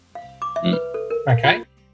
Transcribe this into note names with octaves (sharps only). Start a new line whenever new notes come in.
F5
D6
E5
B4
A4
A#4
F5
F4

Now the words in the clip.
Mm. Okay,